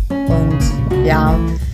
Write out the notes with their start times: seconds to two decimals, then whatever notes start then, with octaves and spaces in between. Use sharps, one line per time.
0.10 C#4
0.31 C#3
0.50 C#3
0.71 C#3
0.90 C#3 F#4
1.11 A3
1.31 E3